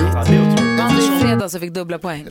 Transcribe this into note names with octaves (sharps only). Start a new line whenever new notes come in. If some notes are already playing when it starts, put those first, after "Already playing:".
Already playing: F2
D#3 G#3
A#2 C#5
F#3 C#4
A#2